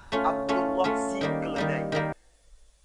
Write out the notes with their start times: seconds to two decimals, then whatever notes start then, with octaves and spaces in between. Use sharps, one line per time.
0.12 A3 C#4 F4
0.49 A3 C#4 F4
0.84 A3 C#4 F4
1.21 D#3 G3 A#3
1.56 D#3 G3 A#3
1.92 D#3 G3 A#3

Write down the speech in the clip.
Abdullah si keledai